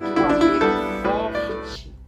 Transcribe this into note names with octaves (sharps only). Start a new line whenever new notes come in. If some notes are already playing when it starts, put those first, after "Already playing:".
Already playing: G3 B3 D4 E4
D3 E4
D4
E4
G3 B3 A4
A2 B4
D5
A3